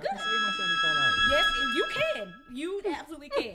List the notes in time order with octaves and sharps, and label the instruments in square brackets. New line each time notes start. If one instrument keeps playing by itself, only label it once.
[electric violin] E6 G#6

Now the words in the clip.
I can good. save my seventy five dollars. Yes, and you can. You absolutely can.